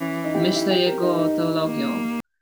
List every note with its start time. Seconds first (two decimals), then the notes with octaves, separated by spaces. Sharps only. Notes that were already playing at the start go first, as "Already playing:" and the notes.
Already playing: E3 C#4
0.24 D#4
0.34 G4
0.39 E4
0.55 E4
0.71 G4
0.86 A#4
1.02 D#4
1.19 D#4
1.65 A#3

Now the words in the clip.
myślę jego teologią.